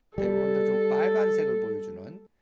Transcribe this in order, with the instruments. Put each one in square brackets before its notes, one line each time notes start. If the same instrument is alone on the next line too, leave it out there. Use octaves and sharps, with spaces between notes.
[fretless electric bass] G3 [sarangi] A4